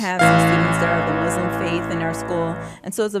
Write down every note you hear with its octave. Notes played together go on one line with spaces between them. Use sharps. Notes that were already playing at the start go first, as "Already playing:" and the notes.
A1 E3 F5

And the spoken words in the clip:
have some students there of the Muslim faith in our school, and so it's a